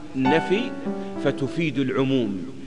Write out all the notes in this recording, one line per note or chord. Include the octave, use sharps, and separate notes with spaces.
G3 F#5 A5
C#4
G3
E4
E4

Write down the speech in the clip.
النفي فتفيد العموم.